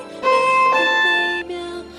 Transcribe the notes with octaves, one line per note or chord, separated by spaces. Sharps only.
C5
A5